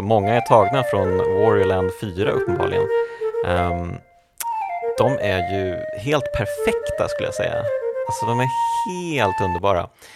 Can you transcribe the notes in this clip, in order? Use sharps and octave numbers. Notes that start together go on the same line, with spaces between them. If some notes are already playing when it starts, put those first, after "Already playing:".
F5
G5
A5
F5
D#5
D5
C5
A4
A#4
A4
G4
F4
G4
A#4
A#4
A4
A#4
C5
F5
A#5
A5
G5
F5
A#4
C5
D5
D#5
F5
D#5
D5
D5
D5
A4
A#4
D5
D#5
D5
C5
D#5
D5
D5
C5
A#4
C5
A#5
A#5
A5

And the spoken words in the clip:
många är tagna från Warriorland 4 uppenbarligen. Um, de är ju helt perfekta skulle jag säga. Alltså de är helt underbara.